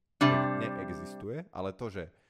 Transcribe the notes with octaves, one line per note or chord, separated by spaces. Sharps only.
C3 G3 D4